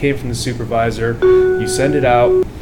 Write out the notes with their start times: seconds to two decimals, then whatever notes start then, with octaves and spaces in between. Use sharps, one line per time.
1.22 F#4